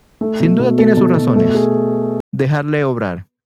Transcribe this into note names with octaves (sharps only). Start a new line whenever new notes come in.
A3
B2
B2
A4
B2
B2
A3
G#4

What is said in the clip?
Sin duda tiene sus razones. Dejarle obrar,